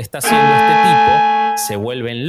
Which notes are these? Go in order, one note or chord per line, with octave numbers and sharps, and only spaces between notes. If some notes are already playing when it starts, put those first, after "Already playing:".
A3 G#5